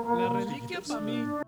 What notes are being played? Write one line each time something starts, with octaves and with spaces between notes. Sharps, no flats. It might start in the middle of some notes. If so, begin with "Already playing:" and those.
Already playing: A#3
D4